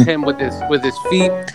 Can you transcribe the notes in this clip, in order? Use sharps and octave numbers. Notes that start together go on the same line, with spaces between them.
C#4
F1
F#5
B5
B4
F#3